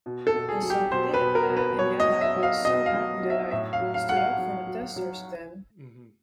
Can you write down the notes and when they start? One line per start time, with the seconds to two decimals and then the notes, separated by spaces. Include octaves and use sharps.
0.06 B2
0.27 A4
0.34 B2
0.49 G#4
0.63 F#3
0.70 G4
0.92 B2 C5
1.14 B4
1.20 B2
1.35 A#4
1.49 B2
1.57 B4
1.79 B2 C#5
2.00 D#5
2.07 F#3
2.21 E5
2.36 F#3
2.43 F5
2.65 B2 D#5
2.86 F5
2.94 F#3
3.23 F#3
3.30 E5
3.51 A2 E5
3.73 F5
3.80 F#3
3.94 F5
4.09 F#3 F#5
4.17 F5
4.38 F#3
4.67 F#3
4.96 F#3